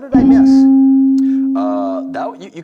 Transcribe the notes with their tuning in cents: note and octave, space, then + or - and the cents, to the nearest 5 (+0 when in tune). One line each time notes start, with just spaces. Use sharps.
C4 +45